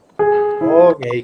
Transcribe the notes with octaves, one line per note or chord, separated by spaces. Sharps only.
G#4
E4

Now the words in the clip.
Ok.